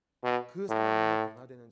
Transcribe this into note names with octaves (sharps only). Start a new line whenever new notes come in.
B2
A2